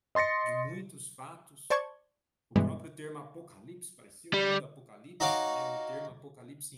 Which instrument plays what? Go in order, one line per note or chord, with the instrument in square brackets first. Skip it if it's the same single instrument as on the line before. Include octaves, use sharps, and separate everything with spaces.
[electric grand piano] D#5 C6 A6 A#6 C#7
[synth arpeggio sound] C5 D5 A5 C#6 G#6
G2 B2 E3 G3 G#3
[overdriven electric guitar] G3
[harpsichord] D#4 F#4 C#5 F5 D6